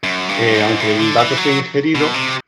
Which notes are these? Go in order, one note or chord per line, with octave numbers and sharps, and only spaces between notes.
F#2
G2
G#2
A2
D3
E3
F#3
B2
C3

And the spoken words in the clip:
eh, aunque el dato sea ingerido,